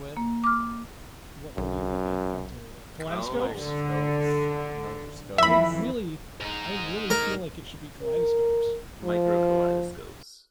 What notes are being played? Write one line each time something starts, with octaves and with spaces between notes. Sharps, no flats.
A#3
D6 F6
B1 F#2
D3
F2 E3 E5 B5
G#2 D#4
A#4
A#4
F3